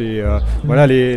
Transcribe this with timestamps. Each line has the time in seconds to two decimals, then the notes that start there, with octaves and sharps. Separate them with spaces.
0.25 C#2
0.41 A1
0.64 D3